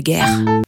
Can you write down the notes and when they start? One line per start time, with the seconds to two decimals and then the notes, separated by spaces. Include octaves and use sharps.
0.21 A2 G5
0.47 A4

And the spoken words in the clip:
guerre.